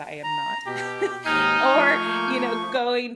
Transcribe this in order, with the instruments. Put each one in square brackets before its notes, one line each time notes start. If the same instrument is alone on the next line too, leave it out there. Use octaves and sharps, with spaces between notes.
[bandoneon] A#5
[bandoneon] B2 [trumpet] G4
[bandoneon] D#2 G#2 [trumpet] D#4 [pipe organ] G#5 F6 G6
[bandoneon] F3 A3 C#6
[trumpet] A#3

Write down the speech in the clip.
I am not, or, you know, going